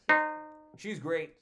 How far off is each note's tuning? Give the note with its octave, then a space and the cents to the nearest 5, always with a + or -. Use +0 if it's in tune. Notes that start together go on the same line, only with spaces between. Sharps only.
D#4 -25 C5 +0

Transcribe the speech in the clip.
She's good. she's great.